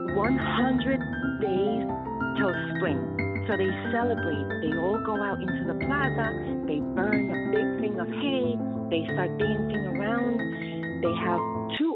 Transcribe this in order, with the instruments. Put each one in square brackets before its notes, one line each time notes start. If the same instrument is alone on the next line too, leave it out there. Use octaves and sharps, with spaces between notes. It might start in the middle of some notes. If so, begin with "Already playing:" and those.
Already playing: [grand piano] F3 C4 E6
D2 A#6
D2 C7
D2 A#6
A#3 A#6
E2 A6
E2
A6
E2
G6
C3 F6
G3
G5
G3
F5
C3
C2 A5
A3 A#5
C2 F6
C3 F6
A6
E3 G6
E3
A#6
G2
G2
G2 C7
G2 C7
G2 A#6
A#6
G3 A6
A#3 G6
G2
G2 G6
G2
A3 A6
C2
A6
A3
E6
C2
C4 G6
E2
C3 A6
G3
D2 C7
D3
A#6
D3
A#6
F3
C4
C4
C2
A#2
C3 C7
G3
A#6
G3
A6
C4
A#2
A3
A3
F3
A2
C4
A2
A2
D3 A#6
A3
D2 A6
A3
D3 A#6
C4 C7
C4
A#6
A3
E3 A#6
E3 A#6
C7
E3
A#6
F2
A2 D6
A3
A#5
A3 C6
A2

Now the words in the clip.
100 days till spring. So they celebrate. They all go out into the plaza. They burn a big thing of hay. They start dancing around. They have two